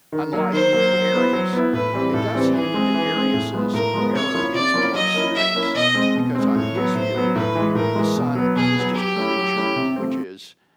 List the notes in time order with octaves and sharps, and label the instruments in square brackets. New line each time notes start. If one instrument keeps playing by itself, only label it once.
[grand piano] D#3
F#3 A#3
[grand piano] D#3 [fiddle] C5
[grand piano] F#3 A#3
F#3
B3 E4
F#3
B3 E4
[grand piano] A2 [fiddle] B4
[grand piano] E3 G3 C4
[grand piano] A2 [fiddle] A4
[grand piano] E3 G3 C4
[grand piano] E3 [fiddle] G#4
[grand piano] G#3 C4
E3
G#3 C4
A2
F3 G#3 B3
[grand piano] A2 [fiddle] A#4
[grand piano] F3 G#3 B3
[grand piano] C3 [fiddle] C#5
[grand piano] F3 A#3 C#4 E4
[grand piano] C3 [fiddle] D5
[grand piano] F3 A#3 C#4 E4
[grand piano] F#3 [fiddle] D#5
[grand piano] A#3 C#4 E4
[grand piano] F#3 [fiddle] E5
[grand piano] A#3 C#4 E4
[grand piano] B2 [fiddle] D#5
[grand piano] G#3 C4
B2
G#3 C4
[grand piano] A2 [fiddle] C#5
[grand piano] F#3 B3
[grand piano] A2 [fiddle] C5
[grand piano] F#3 B3
[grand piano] A2 [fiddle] B4
[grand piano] E3 G#3
[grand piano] A2 [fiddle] A#4
[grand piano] E3 G#3
B2
F#3 B3
[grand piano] B2 [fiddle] G#4
[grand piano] F#3 B3
[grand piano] F#3 [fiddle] G4
[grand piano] A3 C#4 E4
F#3
A3 C#4 E4
C3
F3 A3 C4